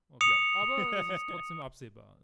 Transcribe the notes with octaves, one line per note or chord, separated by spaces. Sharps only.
D#6 C#7 F7